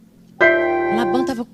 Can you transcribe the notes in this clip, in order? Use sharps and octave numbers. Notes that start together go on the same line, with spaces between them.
D#2 F4 D5 E5 G5 G6 B6 C7